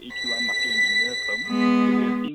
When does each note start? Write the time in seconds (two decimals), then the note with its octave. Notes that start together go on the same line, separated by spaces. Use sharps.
0.15 B6
1.49 G#3 B3